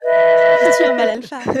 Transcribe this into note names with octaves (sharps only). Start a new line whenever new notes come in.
B4 D#5 E5